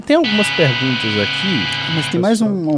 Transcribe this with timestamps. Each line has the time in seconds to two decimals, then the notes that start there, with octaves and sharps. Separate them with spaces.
0.25 C#3 B3